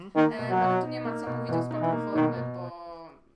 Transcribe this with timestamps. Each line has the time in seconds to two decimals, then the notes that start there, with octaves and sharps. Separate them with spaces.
0.15 D#3 A#3
0.39 B2
0.49 F#3
0.60 B2
0.83 D#4
1.05 A#3
1.27 B2
1.49 B2 E3
1.71 D#4
1.81 E3
1.92 A#3
2.14 B2 D#3
2.37 B2